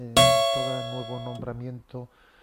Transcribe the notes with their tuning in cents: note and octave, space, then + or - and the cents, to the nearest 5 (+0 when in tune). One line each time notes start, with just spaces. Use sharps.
C#5 +0 E5 +35 C#6 +0